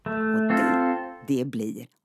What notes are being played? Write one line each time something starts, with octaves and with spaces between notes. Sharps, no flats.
A3
C4 F4 A4